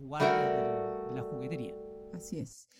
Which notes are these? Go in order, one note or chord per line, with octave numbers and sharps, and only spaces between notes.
G3 A3 F#4 A4 A#4